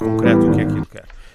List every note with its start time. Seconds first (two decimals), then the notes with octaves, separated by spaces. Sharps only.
0.01 A2
0.24 E3 G3 B3
0.47 G#1